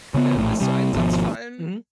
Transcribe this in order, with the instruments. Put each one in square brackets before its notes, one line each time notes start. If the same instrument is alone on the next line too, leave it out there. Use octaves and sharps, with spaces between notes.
[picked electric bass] C#3 A#3 B3
A#1 A2
C3 G3
G#1 B2 D3 F3